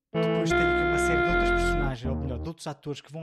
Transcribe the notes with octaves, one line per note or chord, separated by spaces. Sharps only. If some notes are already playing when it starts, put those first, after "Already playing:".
E3 A3
B1 F4
F1
D#2